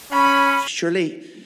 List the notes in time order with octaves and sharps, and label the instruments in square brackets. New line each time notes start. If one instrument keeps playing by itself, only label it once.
[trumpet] C#4 [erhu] B5